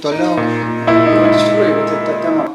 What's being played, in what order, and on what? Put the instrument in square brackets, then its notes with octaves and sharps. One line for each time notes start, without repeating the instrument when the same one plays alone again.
[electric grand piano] D#4
A#2
A#2
[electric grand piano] A#2 [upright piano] E4
[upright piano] D#4
[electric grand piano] G#3
[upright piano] E4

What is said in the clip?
toliau. Tai vat iš tikrųjų, jeigu tai tą temą